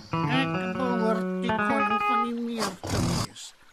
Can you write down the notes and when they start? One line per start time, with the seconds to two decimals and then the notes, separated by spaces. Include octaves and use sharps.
0.13 E3
0.23 D3
0.33 E3
0.54 F#3
0.75 F#3
1.49 A3
1.59 G#3
1.70 C#4
1.80 G#4
1.90 G#4
2.00 G#4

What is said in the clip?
ek behoort die koning van die meer te wees.